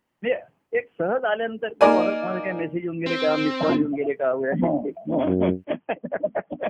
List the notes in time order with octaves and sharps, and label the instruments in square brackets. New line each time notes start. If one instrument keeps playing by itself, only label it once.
[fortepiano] A#3 D#4 A#4 D5 G#5
[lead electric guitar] C4
[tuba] F#2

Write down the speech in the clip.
मी एक सहज आल्यानंतर बाबा कोणाचे काही मेसेज येऊन गेले का? मिस कॉल येऊन गेले का?